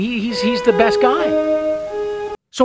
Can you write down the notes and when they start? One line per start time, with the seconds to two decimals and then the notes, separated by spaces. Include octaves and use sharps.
0.31 B4
0.71 G#4
1.17 D#4
1.89 G#4